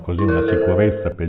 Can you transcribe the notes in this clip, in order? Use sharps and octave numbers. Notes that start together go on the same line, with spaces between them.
E4
A#4
A4
C5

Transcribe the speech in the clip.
così, una sicurezza per